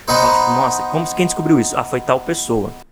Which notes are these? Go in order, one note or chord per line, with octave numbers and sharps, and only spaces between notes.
B3 D#4 C5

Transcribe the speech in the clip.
Eu falo, tipo, nossa, como, quem descobriu isso? Ah, foi tal pessoa.